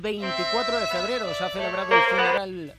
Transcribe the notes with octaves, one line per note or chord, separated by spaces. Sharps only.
C4 E5
B3
D5
A3 C#5
A#3 C5
B3